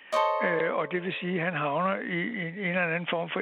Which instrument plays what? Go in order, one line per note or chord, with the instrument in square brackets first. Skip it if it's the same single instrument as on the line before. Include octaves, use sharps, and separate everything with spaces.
[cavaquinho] A4 C5 C#5 D#5